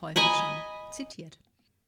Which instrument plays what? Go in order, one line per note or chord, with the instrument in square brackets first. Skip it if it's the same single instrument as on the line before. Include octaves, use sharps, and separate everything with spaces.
[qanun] D#5 G#5 A#5 B5